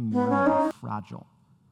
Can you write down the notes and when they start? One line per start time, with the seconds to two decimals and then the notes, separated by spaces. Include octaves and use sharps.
0.12 B3
0.30 C#4
0.46 D#4